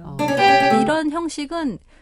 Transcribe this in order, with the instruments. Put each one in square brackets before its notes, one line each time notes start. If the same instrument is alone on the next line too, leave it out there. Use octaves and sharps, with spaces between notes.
[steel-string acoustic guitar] D4
C#4
[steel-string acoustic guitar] B3 [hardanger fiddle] G4
[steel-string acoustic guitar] C#4
C#4
A3